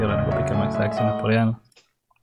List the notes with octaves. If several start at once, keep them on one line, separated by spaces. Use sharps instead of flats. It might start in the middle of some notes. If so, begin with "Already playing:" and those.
Already playing: E2
F#1 D#5
F#3 C#5 E5
A2 E5 G#5
G#3 E5 G#5
E5
A2 D#5 F#5